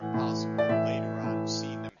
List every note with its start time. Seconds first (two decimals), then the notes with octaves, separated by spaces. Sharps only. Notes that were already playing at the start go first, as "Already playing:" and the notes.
Already playing: A2 E3 F#5
0.14 A2 E3
0.58 D5
0.69 A2 E3 E5
1.24 A2 E3